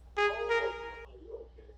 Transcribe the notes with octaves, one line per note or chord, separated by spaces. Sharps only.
G#4
A#4